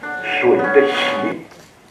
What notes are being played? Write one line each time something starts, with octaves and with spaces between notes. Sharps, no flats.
D3 D4
F#3
D3
D3
D3 B3 C#4
D3
A#3 B3
F#3